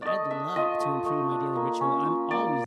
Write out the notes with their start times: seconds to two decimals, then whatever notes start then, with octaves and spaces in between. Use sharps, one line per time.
0.02 A3 D5 D#5
0.31 D4 E5
0.56 F4 D#5
0.80 A3
1.05 A3
1.31 D4
1.56 A#3
1.81 C#4
2.05 F4
2.31 A#3 D5